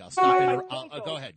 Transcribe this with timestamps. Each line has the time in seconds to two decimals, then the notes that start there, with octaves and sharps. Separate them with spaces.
0.15 F#4